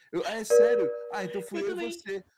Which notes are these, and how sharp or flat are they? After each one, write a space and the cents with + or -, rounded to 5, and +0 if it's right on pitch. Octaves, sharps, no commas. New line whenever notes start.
A#4 +45 D5 +0